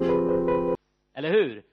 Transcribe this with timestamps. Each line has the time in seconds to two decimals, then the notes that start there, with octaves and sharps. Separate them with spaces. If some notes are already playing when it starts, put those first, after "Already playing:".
Already playing: F3 C4 G4 G#4
0.09 B4
0.29 C5
0.48 B4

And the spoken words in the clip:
Eller hur?